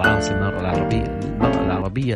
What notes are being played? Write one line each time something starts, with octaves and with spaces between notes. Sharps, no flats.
F3 A3 D4 F#6
D#3 G3 A#3
C3 F3 A3 C#4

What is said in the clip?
عاصمة المرأة العربية المرأة العربية